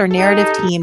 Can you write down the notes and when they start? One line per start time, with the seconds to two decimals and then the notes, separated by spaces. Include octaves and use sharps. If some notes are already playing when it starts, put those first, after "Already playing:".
0.11 A4
0.19 D#4 G4
0.37 A4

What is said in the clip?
our narrative team